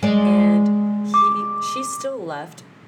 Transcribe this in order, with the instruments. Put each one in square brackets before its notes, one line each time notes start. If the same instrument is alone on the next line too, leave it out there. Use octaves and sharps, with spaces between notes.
[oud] G#3 D5
[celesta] D6